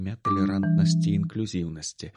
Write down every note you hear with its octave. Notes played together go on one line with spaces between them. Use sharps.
G3 D4 D6
E3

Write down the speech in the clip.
імя талерантнасці і інклюзіўнасці.